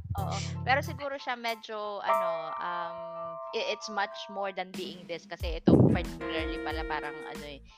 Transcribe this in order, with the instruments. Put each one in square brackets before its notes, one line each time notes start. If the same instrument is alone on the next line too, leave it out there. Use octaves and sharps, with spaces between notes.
[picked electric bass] F#2 C3 E3
[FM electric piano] E5 A#5 C6 D6
[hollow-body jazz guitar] E3 B3
[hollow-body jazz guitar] E4 F4 C5 [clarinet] A#4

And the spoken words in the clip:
Oo. Pero siguro siya medyo ano um it's much more than being this kasi ito particularly pala parang ano eh